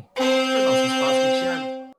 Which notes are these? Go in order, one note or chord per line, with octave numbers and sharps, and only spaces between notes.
C4 C5